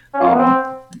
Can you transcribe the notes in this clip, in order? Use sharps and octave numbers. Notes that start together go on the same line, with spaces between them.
C#4
F4
A#3
B3
C4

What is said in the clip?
um,